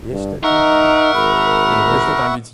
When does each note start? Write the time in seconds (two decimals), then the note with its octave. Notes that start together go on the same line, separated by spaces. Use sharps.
0.12 G2
0.44 D#4 A#4 E5 F#5 C#6
1.14 G#1 B5